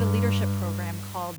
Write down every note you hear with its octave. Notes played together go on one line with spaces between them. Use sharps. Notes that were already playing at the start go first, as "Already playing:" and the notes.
Already playing: G2